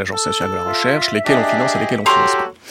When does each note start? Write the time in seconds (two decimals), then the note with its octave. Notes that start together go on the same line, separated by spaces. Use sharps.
0.13 A4
0.66 F4 E5
1.26 D4 G4 G#4 D#5
2.06 F#4 G4 A4 C#5 A#5 C6